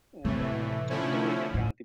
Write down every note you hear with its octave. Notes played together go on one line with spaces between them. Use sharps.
A2 C3 E3 A3
D3 F3 A3 C#4 E4
A2